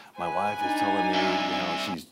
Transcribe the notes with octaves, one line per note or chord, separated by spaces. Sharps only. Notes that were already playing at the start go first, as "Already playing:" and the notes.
B4 G#5
D4 D#4
C2 E5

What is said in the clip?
my wife is telling me, you know, she's